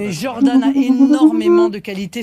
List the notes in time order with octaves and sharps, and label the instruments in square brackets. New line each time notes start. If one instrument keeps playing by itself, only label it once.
[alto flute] C#4
C4
C#4
C#4
C4
C#4
D4
D#4
E4
F4